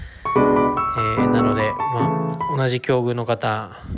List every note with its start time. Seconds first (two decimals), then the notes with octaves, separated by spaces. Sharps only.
0.25 C#6
0.35 C#2 B2 G#3 B3 D4 B5 D6
0.56 B5 D6
0.77 C#6 E6
0.97 C#6 E6
1.17 C#2 B2 G#3 B3 D4 B5 D6
1.39 C#6 E6
1.52 C#6
1.58 B5 D6
1.79 A5 C#6
1.99 C#3 E3 A3 A5 C#6
2.41 B5